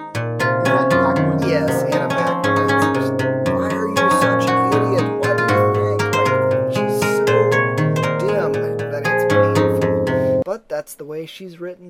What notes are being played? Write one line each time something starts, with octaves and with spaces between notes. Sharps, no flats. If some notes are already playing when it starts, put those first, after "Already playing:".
Already playing: D#4
A#2
C3 F4
C3 C#4
F#2 F4
D#3
A#3
C3
F3 D#4
C#4
F3
C4
G#2 C#4
D#4
A#3 C#4
D#4
C3
C3
F#2
F#2
F3 C#4
D#4
A#2 C#4
A#2 F#4
A#2 D#4
G#3 D#4
A#2 F4
F4
G#2 F#4
G#2
A#3 A#4
C5
C3 A#4
A#2
G#3
G#3 A#4
A#2 C5
C3 C#5
D#3
C5
A#2 A#4
G#3
A#2
A#2
F3 G#4
G#2 C#4
F2 D#4
F2
C3